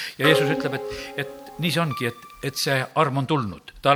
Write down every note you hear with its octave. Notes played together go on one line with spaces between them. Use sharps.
C4 C#4 G#4
D6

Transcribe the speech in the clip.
ja Jeesus ütleb, et, et nii see ongi, et, et see arm on tulnud, ta